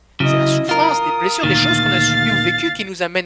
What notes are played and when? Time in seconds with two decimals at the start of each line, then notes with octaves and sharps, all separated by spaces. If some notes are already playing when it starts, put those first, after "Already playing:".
0.20 C#3 F#3 E4 D#5
0.69 F4 A#4 D#6
1.43 D2 A#2 D#3 F5 A6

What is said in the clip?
C'est la souffrance, des blessures, des choses qu'on a subies ou vécues qui nous amènent